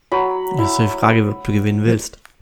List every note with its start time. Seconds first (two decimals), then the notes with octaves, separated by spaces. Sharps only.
0.12 F#3 B5
0.59 E4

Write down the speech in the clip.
Jetzt ist die Frage, ob du gewinnen willst.